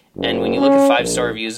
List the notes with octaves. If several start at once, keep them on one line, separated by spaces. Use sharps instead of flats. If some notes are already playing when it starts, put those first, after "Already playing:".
F#1
C#4
A#1